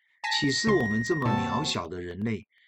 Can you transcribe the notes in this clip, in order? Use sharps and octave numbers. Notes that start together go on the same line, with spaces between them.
G#5 A5 A#6 B6
C#2 C6
D#2 B2 C4 F#4 A5 E6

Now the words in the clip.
岂是我们这么渺小的人类